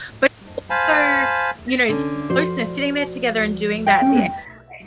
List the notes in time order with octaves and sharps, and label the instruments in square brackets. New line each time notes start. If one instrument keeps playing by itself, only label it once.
[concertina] C5 F5 G#5 A5 B5
[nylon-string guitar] D3 C#4
[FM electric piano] F3 F#4 D5 [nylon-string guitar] C5
[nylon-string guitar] G5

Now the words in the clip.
but also, you know, closeness, sitting there together and doing that, mm.